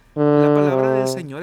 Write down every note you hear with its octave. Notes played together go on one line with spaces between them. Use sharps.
D3
C3